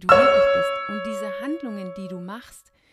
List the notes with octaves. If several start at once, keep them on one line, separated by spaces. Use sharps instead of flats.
C#5 E6